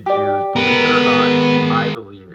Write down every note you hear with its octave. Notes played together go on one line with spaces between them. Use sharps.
G4 D5
G#3 B3 A#4